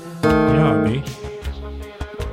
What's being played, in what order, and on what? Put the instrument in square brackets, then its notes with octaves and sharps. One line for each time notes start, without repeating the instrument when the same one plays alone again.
[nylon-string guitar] D#3 [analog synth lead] A3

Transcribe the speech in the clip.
you know how it be.